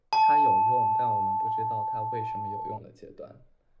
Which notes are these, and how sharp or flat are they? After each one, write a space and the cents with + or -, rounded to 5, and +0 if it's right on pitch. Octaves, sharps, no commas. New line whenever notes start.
A5 -10